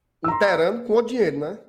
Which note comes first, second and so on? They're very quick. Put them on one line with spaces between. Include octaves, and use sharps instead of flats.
E6 A#5 C6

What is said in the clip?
inteirando com o dinheiro, né?